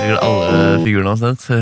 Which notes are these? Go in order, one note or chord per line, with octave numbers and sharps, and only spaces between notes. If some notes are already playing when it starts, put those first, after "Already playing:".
Already playing: C4
G3
E2